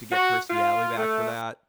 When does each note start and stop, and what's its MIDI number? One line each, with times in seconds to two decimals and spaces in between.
0.12 0.37 66
0.49 0.97 65
0.97 1.28 57